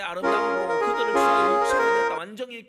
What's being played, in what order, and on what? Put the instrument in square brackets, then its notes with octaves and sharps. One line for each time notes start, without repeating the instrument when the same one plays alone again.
[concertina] C#4 F4 G#4 A#4
A#4
A#4
G#4
A#4
C#4 F4 G#4
A#4
C5
A#4